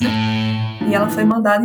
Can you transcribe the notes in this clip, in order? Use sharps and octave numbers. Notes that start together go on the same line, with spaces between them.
A2
F3
E3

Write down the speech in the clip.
né? E ela foi mandada